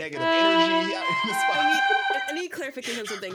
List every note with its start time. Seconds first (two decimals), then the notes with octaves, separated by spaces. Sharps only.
0.18 E4
1.02 C6
1.32 G5